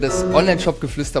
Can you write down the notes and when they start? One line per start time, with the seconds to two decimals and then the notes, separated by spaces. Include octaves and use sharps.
0.07 F2 C3 F#3 A4
0.31 A#4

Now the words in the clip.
des Online-Shop-Geflüster